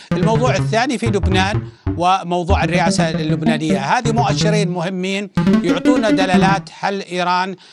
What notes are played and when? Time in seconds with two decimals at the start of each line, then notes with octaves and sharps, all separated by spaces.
0.11 F3
0.22 E3
0.35 D3
0.47 C#3
0.59 C#3
1.06 A#2
1.23 F2
1.31 A2
1.38 G2
1.54 A#2
1.87 G2
2.50 F2
2.62 E3
2.74 F3
2.86 G3
2.98 F3
3.14 F3
3.29 E3
3.46 A#3
3.70 G3
4.05 D3
4.18 C#3
4.30 D3
4.41 E3
5.37 F3
5.47 G3
5.53 A3
5.69 C#4
5.85 D4
5.96 C#4
6.09 D4
6.20 C#4
6.34 G3
6.41 F3
6.48 E3